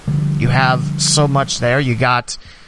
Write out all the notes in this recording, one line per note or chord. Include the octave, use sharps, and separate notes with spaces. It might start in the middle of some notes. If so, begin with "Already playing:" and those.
D3 F3 G3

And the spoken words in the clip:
You have so much there. You got